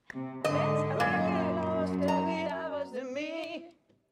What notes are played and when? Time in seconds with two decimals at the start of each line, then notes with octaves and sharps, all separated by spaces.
0.14 C3
0.44 G#2 D3 D#5
1.00 F#2 A#2
2.08 A#5